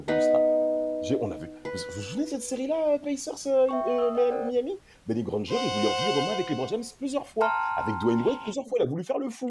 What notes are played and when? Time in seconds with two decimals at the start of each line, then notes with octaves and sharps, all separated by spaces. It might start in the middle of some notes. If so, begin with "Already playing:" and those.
0.08 B3 D#4 B4
1.65 B4
3.69 E5 G5 C#6
3.98 D#6 E6
4.15 D#5 F#5 G5
4.31 A#4 C5 D5
5.49 C5 F#5
7.41 G5 A5 A#5 C6 F6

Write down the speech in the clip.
voulu stop. J'ai, on a vu. Vous vous souvenez de cette série-là, euh, Pacers euh, euh, Mi- Miami? Danny Granger, il voulait en venir aux mains avec les Brown James plusieurs fois. Avec Dwayne Wade, plusieurs fois, il a voulu faire le fou.